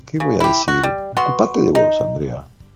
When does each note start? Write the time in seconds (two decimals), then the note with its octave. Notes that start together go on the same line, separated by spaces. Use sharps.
0.20 C#3
0.40 E4 G4
0.68 F#4
0.83 G3
1.17 B3 F#4 C6
1.75 D#4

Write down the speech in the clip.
¿Qué voy a decir? Ocupate de vos, Andrea.